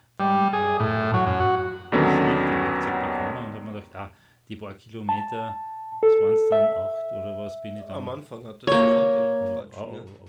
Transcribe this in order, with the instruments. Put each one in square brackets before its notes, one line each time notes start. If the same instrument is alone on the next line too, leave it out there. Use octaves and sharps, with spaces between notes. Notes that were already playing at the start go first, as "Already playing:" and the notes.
[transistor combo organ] G3
G#4
A2
F#3
F#2
F#4
[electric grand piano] D#2 D3 D#3 F#3 B3 C#4
[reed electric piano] A5
A4
E5
[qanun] A#3 C#5